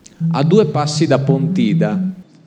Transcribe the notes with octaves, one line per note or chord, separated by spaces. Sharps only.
E3
E3
D3
C#3
D3
D3
C#3
C#3
E3
E3
F#3
E3
F#3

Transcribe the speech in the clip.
a due passi da Pontida,